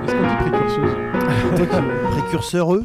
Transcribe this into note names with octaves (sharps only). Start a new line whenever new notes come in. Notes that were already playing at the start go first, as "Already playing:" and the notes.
Already playing: A#1
B3 B4
A#2 A#3 A#4
F#4
G#3 G#4
A#1
F#3 B3 B4
A#1
A#1 G#4
A#4
B3 B4
F#3 A#4 A#5
A#4 A#5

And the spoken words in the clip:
Est-ce qu'on dit précurseuse toi qui es- Précurseur, eux.